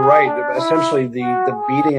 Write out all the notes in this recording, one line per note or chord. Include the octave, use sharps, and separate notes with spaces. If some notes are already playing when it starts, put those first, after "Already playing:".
Already playing: G#4
D4
E4
F#4
G#4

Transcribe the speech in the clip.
right. Essentially, the the beating